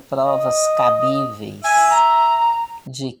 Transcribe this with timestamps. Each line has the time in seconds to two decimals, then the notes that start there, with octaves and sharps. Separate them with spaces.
0.25 D#5
1.64 E5 G#5
1.90 A#5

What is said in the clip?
provas cabíveis de